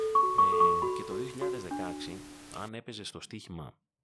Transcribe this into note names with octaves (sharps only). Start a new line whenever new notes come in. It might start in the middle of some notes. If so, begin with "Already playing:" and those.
Already playing: A4
C#6
F#4
C#6
A4
C#6
F#4 B5
F#4
F#4
D4